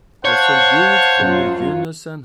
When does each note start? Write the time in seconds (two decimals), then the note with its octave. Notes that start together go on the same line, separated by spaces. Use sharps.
0.25 C5 C#5 F5 F#5 A5
1.20 F#2 F4